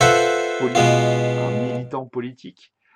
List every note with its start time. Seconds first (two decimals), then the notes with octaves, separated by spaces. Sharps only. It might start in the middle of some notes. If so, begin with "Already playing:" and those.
0.01 F4 A4 B4 C5 E5 F#5
0.75 B2 G#3 B3 F4